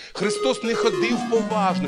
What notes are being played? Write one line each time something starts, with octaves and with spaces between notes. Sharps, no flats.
G#4
G#4
A#4
G#4
F#4
F4
A#3
B3
A#3
G#3
F#3
F#3